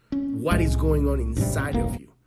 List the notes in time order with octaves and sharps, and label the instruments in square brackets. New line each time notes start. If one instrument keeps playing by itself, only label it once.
[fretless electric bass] C#4
C2 A2 G#3
A1 G2 C3 G3
E1 B1 A#3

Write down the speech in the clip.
what is going on inside of you.